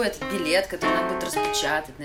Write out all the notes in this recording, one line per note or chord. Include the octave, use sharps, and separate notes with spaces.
C4
F#3 A3 C4 D#4
D#4 G#4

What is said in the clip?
этот билет, который надо будет распечатать на